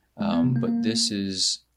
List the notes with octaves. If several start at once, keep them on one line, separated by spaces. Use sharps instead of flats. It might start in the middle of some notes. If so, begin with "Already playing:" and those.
G#3
B3
C3
A#3
A#3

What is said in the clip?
Um, but this is